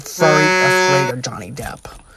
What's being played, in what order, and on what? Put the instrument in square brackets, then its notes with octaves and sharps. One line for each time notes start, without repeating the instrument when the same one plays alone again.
[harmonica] F#3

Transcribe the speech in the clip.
very afraid of Johnny Depp